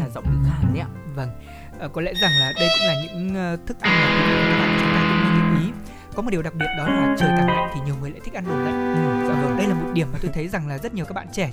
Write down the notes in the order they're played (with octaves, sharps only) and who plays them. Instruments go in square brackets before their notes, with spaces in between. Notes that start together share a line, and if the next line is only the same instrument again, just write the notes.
[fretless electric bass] C2 C#3
G2 C3 F#3 C4
[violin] A#6
E5
[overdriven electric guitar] E3 G#3
[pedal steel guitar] F#5
G#3 C#4
F3 G5
G4 C5 D#5 B5
[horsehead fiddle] B3 G4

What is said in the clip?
là giọng bị khàn đấy ạ. Vâng. À, có lẽ rằng là đây cũng là những thức ăn mà quý vị và các bạn chúng ta cũng nên lưu ý. Có một điều đặc biệt đó là trời càng lạnh thì nhiều người lại thích ăn đồ lạnh. Ừ, dạ vâng. À, đây là một điểm mà tôi thấy rằng là rất nhiều các bạn trẻ